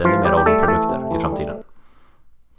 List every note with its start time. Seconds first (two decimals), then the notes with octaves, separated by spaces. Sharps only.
0.04 E3 F3 F4
0.25 E2 G3 G4
0.37 G4
0.46 G3 A3 A4
0.63 G4
0.68 E3 A3 A4
0.89 C3
1.11 E3
1.32 G3